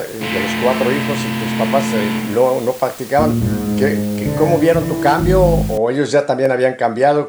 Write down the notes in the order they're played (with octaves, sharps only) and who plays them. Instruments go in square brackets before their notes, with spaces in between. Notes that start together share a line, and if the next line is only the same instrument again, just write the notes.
[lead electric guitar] A3 F4
[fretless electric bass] A#2
G#2
D3
E3
G#1